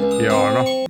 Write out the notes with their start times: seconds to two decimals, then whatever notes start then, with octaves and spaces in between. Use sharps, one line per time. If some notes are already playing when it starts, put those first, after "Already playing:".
Already playing: C#2
0.11 D#6
0.30 C4 D#6
0.66 C#6